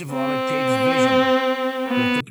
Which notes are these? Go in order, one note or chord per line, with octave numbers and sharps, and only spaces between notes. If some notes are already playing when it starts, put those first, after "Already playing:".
C4
B3